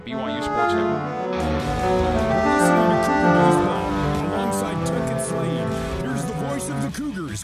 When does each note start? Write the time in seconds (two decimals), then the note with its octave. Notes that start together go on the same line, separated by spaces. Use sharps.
0.10 A3
0.26 D4
0.40 G#4
0.57 F4
0.72 A3
0.88 D3
1.03 B3
1.19 F#3
1.35 D#2
1.50 D3
1.66 B3
1.81 F#3
1.98 D#2
2.13 A3
2.28 G4
2.44 D4
2.60 F3
2.76 A3
2.91 G4
3.07 D4
3.23 F3
3.38 D3
3.54 G2
3.69 G3
3.86 G2
4.02 D3
4.17 G2
4.32 G3
4.48 G2
4.64 E3
4.79 C3
4.96 A3
5.10 C3
5.27 E3
5.41 C3
5.58 A3
5.73 C3
5.89 F#3
6.04 C#3
6.20 B3
6.36 C#3
6.52 F#3
6.68 C#3